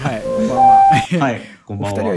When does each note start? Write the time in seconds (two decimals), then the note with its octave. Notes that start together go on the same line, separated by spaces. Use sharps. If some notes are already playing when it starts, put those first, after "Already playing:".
0.22 A#1 C5
0.57 G5